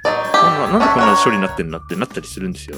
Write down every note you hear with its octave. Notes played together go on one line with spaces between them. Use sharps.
F#3 D#4 D5
G4 E5
C#4 D4 C#5 E5
A#4 C#5 F#5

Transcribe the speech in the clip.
こんななんでこんな処理になってんだってなったりするんですよ。